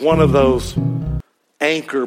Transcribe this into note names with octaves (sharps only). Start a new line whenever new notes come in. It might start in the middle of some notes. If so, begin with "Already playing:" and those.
D2 C#3 F3
D2 B3
F1
B2 D#3 E3 C#4
B1 D#3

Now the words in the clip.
one of those anchor